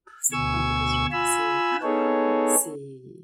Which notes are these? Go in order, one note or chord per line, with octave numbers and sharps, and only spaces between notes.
D2 B2 G#5 C#6 E6 G#6
F4 G#5 B5 E6
B3 D#4 G#4 A4 C#5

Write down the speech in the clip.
c'est impressionnant. C'est, c'est,